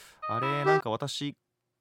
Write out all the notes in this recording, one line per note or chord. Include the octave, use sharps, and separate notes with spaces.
D#5
E4
G4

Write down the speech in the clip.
あれなんか私